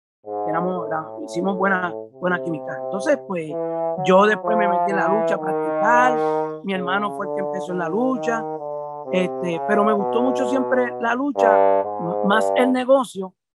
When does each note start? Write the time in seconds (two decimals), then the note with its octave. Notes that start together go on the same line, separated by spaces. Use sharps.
0.26 G#2
0.73 A2
1.19 A2
2.12 C3
3.50 E3
3.96 F#3
4.43 F3
4.89 E3
5.35 D#3
6.74 C#3
7.21 D3
7.66 D#3
8.13 D#3
8.58 D3
9.05 C3
9.51 C#3
9.98 B2
11.36 G2
11.82 G#2
12.29 G2